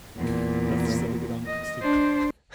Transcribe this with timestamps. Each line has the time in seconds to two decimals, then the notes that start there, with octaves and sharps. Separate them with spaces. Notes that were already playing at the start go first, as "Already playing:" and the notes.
0.16 E2 A#2
1.46 D#5
1.82 D4 C5